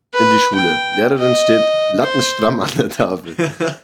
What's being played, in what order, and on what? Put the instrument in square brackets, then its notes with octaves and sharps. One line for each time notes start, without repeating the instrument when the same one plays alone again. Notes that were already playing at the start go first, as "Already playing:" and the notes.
[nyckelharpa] B4
G5
D#5
C5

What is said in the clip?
in die Schule. Lehrerin steht lattenstramm an der Tafel.